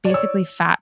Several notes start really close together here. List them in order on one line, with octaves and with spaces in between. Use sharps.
D5 C#5 E6